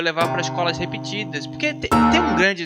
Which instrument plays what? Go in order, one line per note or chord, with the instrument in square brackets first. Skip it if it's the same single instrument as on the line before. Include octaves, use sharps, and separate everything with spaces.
[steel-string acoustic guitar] C3 D#3
[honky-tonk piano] D#2 E6 [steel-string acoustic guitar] D3 A#5